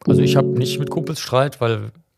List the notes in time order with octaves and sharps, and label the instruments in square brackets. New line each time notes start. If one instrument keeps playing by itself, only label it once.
[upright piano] C#3 F#3 A3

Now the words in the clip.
Also ich habe nicht mit Kumpels Streit, weil